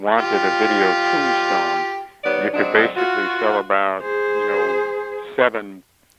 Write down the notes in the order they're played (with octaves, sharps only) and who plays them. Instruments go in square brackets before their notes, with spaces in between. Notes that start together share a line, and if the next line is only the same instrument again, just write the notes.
[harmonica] F4 G4
[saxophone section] D#3 G3 B3 C#5 D5
F#3 G#3 C4 D4
F4 F#4
[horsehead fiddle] G#4 C5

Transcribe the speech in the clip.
wanted a video tombstone, you could basically sell about, you know, seven